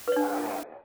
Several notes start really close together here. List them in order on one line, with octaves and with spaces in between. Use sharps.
B4 C#5 D4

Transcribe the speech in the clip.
မှန်ပါဗျာ